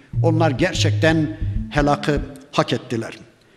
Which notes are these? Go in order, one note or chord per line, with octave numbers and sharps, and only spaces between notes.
A#2
B3
G#2
A1
G2
A3
G#3
C4